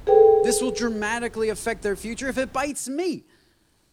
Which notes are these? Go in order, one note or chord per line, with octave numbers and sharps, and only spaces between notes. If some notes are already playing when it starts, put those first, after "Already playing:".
G#4 A4 B4 G5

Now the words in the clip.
This will dramatically affect their future if it bites me.